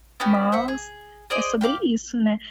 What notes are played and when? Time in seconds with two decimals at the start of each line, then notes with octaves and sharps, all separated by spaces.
0.20 B3 C#4 F#4 G4
0.52 C5 E5 F#5
0.68 G#4
1.30 G#4 C5 D5 D#5
1.61 G4 F5 A#5 D6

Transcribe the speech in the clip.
mas é sobre isso, né?